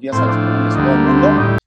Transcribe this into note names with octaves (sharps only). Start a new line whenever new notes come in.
A2 C4
F3
D4
D2 D3 G3 D#4
A#3
C4
C4
A2 G3 D#4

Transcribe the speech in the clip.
días a las colonias, todo el mundo,